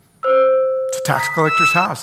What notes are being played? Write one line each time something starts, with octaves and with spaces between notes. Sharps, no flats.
C5 E6
A#5 D#6 B6
E6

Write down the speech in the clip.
It's a tax collector's house.